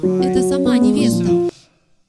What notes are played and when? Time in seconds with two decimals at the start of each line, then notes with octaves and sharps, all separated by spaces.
0.03 F#3
0.19 F#4
0.35 F#3
0.50 C#4
0.65 B3
0.82 G#3
0.97 A#2
1.12 F3
1.27 F4